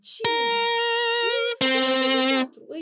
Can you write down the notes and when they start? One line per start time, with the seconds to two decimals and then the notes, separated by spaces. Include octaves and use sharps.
0.25 A#4
1.61 C4